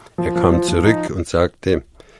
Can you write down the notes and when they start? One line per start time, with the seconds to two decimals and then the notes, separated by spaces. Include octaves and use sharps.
0.18 F3
0.35 F3
0.52 F3
0.68 F3
0.84 D#4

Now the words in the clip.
Er kam zurück und sagte,